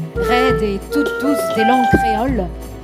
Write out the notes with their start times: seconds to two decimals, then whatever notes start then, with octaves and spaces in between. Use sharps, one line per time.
0.16 A#4
0.24 A4
0.91 A#4
1.24 E5
1.58 G5
1.92 G5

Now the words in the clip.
raide et toutes douces des langues créoles,